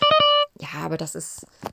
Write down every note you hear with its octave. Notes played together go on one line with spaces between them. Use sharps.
D5
D#5
D5